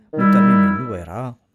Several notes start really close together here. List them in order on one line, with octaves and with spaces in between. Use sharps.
D#3 G3 E4